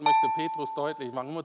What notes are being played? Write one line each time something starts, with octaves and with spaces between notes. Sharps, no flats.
A5